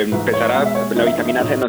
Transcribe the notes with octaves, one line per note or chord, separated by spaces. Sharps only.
G#2 E3 A3 B4
C#5
B2 G#3 F#5
E5
C#5
F#2 E3 A3 D#4
E4
D#4
E4
A2 F#3 A3 D#4